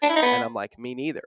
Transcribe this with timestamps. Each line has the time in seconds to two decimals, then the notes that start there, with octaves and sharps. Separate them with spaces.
0.03 D4
0.09 E4
0.16 D#4
0.22 B3